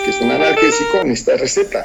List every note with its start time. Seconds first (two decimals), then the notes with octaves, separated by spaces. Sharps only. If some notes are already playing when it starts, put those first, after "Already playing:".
Already playing: G4
0.40 G4
0.56 A4
0.72 A#4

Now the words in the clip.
que es un analgésico, necesitas receta.